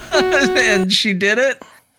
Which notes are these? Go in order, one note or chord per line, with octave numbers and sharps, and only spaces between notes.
F#4
F#4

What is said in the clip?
and she did it